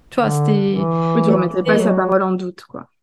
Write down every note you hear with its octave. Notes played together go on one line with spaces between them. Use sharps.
D3
E3
E3
F#3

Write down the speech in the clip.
Tu vois, c'était. Oui, tu remettais pas sa parole en doute, quoi.